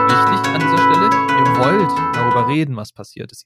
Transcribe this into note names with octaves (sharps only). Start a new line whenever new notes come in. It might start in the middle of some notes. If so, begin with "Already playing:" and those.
Already playing: A2 A3 C#4 A4 B4
E4 F#4
A3
C#3 C#5
A3 B4
E4 B4
E4 E5
A3 C#5
C#3 B4
E2 C#5
A4
B3 B4
B3
E2 A4
E2 B4
B3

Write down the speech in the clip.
Wichtig an dieser Stelle. Ihr wollt darüber reden, was passiert ist.